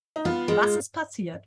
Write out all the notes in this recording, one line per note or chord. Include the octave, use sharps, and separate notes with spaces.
D#4
B3 F4
G#3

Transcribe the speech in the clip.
Was ist passiert?